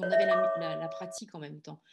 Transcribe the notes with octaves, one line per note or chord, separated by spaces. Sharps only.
C#5
E5
C#5
D6